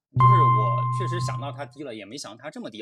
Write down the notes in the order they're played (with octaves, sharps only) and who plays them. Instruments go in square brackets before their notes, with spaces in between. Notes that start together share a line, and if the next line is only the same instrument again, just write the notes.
[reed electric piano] B2 C6